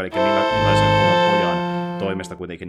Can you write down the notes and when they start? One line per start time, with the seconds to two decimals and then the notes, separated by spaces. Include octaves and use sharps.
0.13 E4 A4 C5
0.55 G#1
1.07 F3